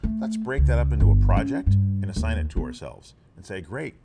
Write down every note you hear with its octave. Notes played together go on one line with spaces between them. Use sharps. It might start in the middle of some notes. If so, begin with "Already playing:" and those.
A3
C#2
G1
C#4
G2
D#2
B3